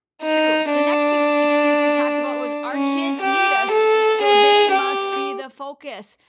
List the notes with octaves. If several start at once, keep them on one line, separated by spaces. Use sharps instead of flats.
D#4
D4
C#4
G4
A4
G#4
G4